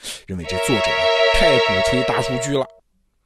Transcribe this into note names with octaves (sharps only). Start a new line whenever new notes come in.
A#4 C#5 E5